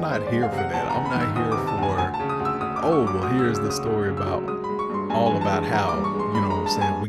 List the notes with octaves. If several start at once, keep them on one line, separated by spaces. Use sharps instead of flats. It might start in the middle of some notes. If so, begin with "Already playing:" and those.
Already playing: E2 D#3 G#3 D#5
G#3 C5
D5
G#3
F5
C3
F#5
E2 A5
A#5
E2
B5
D#3
E6
E2 D#6
D6
C3
A5
E2 G#5
D2 G#5
A5
C#3
D#6
D2
E6
D2 D#6
D6
D2
C#6
F#3 D6
D2 D#6
E6
C#3
E6
C#3 D#6
D2
C#3
E6
F#3
G#3 D#6
B5
G#3
C#6
G2 C6
G2 G#5
G#5
E3
A5
G#3
E3 A#5
D6
G2
C#6
G#3
C6
G2 B5
A#5
G#3
A5
G2
G#5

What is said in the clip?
not here for that. I'm not here for oh well here's the story about all about how, you know what I'm saying, we